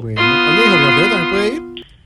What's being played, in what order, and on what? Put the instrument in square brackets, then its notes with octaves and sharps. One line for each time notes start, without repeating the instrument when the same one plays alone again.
[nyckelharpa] B3 F4 [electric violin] C6 D#6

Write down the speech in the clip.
Bueno, oye, ¿y Jorge Alfredo también puede ir?